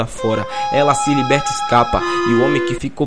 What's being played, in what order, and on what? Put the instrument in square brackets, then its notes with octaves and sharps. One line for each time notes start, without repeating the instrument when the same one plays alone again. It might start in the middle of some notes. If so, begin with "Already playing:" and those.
[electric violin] C5
G#5 E6
[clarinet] F4 [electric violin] B5 D#6
[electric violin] B4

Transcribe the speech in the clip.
afora. Ela se liberta e escapa, e o homem que ficou